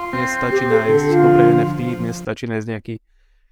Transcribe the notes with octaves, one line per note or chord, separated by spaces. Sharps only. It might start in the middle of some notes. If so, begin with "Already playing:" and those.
Already playing: F4
C4
C4 G4
A4
D3 A4
F4
F3